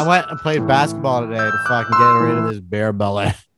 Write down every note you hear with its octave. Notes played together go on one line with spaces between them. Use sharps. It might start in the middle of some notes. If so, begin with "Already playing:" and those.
Already playing: D6 E6 F#6
A2 E3
E6 G6
D6 F#6
C6 E6
A2 E3